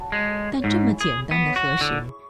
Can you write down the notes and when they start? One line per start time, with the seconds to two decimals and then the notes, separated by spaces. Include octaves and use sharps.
0.12 G#3
0.64 G#2
1.01 G#4
1.31 B3
1.56 F#4
1.81 D3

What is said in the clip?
但这么简单的核实，